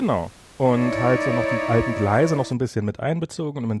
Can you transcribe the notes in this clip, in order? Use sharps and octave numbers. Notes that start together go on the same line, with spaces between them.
D#4 E4 C#5 D5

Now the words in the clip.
Genau. Und halt so noch die alten Gleise noch so ein bisschen mit einbezogen und man